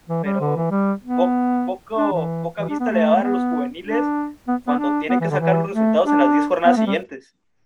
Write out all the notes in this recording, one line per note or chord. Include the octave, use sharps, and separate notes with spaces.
E3
G3
D3
E3
G3
B3
D4
E3
E3
D4
B3
A3
A3
B3
D4
B3
B3
D4
B3
E3
D3
E3
A3
D4
B3
A3
G3